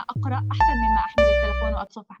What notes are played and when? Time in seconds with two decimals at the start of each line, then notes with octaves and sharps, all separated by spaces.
0.16 G#2
0.60 A1 A5
1.18 B1 D5